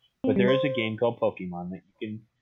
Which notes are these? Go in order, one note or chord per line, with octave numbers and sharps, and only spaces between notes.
C4
G3
C5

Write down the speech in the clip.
but there is a game called Pokemon that you can